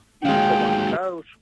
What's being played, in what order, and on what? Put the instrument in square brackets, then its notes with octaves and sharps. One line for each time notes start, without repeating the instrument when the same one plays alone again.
[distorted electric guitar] D#2 F#3 [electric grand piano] G#3 F5 [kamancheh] G5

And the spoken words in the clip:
incomunicados,